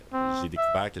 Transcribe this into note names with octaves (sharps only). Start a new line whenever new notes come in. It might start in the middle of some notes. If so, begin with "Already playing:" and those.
C4
E5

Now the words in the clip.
j'ai découvert que.